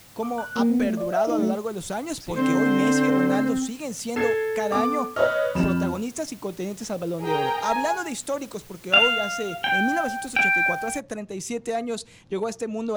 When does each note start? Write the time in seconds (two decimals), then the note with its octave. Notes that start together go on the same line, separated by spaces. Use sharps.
0.23 D6
0.38 F#6
0.56 A#3
0.70 B3
0.82 A3
0.97 D5
1.13 E5
1.27 D#4
1.39 A3
2.35 D3 C4 C5
4.16 A4 G#6 C7 E7
4.71 B3 D6
5.16 B4 C#5 D#5 F6
5.55 F2 F3 B5 E7
7.20 G#4 A#4 G5 A#5
7.64 G#5
8.94 F5
9.64 G5
10.36 G5